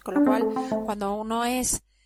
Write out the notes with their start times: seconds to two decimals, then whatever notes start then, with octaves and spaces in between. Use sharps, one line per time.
0.16 D4
0.26 C4
0.41 A3
0.56 C4
0.72 A3